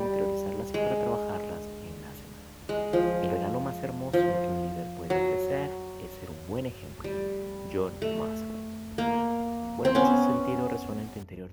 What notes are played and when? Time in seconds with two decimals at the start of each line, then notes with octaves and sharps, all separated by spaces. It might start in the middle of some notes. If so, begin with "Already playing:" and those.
Already playing: G3
0.74 G#3
2.69 G#3
2.93 F3
4.13 F3
5.10 F#3
7.04 G3
8.02 A3
8.98 A#3
9.85 C4
9.95 B3 C#4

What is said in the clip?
interiorizarlas y para trabajarlas en la semana. El regalo más hermoso que un líder puede ofrecer es ser un buen ejemplo. John Maswell. Bueno, pues ese sentido resuena en tu interior